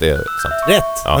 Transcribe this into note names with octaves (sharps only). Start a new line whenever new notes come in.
F#6
E6
G6
E5
C#6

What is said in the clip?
det är sant. Rätt! Ja. Ja.